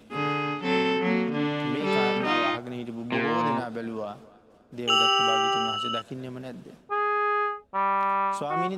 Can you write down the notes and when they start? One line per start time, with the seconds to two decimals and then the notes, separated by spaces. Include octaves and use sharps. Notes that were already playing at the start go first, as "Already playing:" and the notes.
0.13 D3 G#4
0.63 F#3 C4 A4
1.00 F#3 A#3
1.32 D3 D4
1.83 G3 A4
2.24 D#4 F4
3.12 A#2
4.88 G4 E6 F7 F#7
6.91 G#4
7.74 G3
8.50 F#4